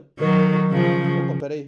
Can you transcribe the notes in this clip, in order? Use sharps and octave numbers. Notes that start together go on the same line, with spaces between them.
D#3 F#3
C#3 F3